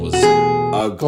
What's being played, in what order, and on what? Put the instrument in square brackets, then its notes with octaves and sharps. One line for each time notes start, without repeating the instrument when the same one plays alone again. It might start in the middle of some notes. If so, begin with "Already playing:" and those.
Already playing: [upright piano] E2 B2 A3
[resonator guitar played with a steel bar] F#4
[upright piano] E2 B2 A3 [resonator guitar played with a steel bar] G#4